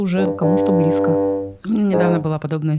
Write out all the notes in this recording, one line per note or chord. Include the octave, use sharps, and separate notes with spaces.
G2
G2
G#2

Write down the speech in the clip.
уже кому что близко. Недавно была подобная